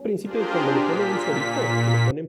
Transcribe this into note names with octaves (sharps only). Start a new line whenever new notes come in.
D4 F4 G4 G#4 A#4 C5
A#2 B6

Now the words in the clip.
principio de cuando le ponen un suerito, que le ponen